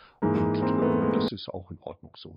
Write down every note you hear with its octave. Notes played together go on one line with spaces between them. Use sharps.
G#2 E3 G#3 A#3
A#3 C4
A3 B3
G#3 A#3